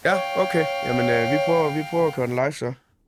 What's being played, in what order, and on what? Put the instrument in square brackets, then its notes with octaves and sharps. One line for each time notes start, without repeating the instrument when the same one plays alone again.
[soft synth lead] C#5 [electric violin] F5 G5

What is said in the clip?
Ja, okay. Jamen, øh, vi, prøver, vi prøver at køre den live så.